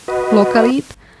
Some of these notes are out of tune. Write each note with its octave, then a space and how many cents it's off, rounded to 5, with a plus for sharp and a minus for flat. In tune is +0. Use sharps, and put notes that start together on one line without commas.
F#4 +0 B4 +0 D#5 +0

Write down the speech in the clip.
lokalít